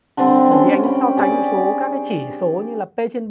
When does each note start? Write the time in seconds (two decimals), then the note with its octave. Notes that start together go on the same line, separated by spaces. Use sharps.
0.17 D3 G3 C4 D4
0.51 C#4 C6
0.84 G5 B5
1.17 G4 G#4 D5